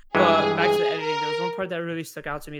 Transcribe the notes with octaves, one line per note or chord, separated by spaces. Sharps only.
G2 E3 G#3 G#4
G#4
A#4